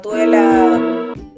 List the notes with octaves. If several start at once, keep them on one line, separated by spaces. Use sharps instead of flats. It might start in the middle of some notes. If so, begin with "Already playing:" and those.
B3 E4 A#4 C#5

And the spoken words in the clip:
tuve la,